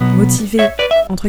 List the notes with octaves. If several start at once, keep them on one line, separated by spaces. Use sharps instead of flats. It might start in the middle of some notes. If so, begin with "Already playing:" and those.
Already playing: B2 F#3 B3
C#5 E5
B4 D5
E5